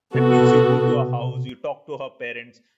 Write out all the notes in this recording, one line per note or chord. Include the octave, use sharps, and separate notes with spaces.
C3 B3 F#4 A4
B2